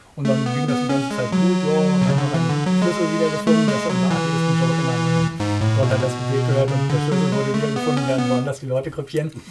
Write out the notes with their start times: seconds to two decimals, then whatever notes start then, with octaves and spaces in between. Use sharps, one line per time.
0.25 A3
0.46 B3
0.68 B3
0.89 C#4
1.11 G#3
1.32 F#3
2.02 B2
2.10 C#3
2.18 D3
2.34 E3
2.50 D3
2.66 F#3
2.82 G#3
3.47 A3
3.68 G#3
3.89 F#3
4.11 E3
5.40 G#2
5.61 A2
5.83 B2
5.91 A2
5.99 B2
6.68 C#3
6.90 D3
7.12 F#3
7.32 G#3
7.54 A3
7.76 B3
7.97 C#4
8.18 B3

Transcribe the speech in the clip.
Und dann ging das die ganze Zeit gut. Ja, haben wir meinen Schlüssel wiedergefunden. Das ist ja unser Atheisten-Joke immer. Ne? Wenn Gott hat das Gebet gehört und der Schlüssel wurde wiedergefunden, während woanders die Leute krepieren.